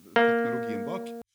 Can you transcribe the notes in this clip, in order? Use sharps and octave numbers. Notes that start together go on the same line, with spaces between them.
A#3